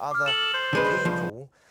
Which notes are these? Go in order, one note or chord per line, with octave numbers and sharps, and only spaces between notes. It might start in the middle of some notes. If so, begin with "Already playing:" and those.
D6 F6
A4 E7 F#7
C5
D3 G#3 B4
C2 F3